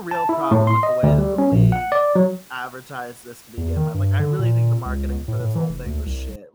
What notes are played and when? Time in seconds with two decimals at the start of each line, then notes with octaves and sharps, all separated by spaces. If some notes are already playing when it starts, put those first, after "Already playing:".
0.11 A5
0.29 E4
0.51 A2
0.67 C6
0.83 D#5
1.03 D2
1.18 G3
1.38 C#4
1.52 A#1
1.72 F#5
1.92 D5
2.15 F#3
3.57 E2
3.77 D#3
3.94 G2
4.19 D3
4.39 A#2
4.85 C#2
5.28 A2
5.40 A2
5.55 E3
5.69 F1
5.86 D2
6.06 C2